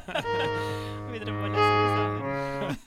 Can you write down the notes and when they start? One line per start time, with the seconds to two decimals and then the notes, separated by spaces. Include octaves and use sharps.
0.23 G#2 A#4
1.23 G#2
1.56 G#4
2.23 C#3